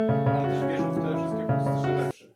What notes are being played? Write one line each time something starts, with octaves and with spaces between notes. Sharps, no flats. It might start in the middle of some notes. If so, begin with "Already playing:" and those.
Already playing: A3
C#3
C#3
F#4
C#4
E3
E3
E4
A3
C#3
C#3
F#4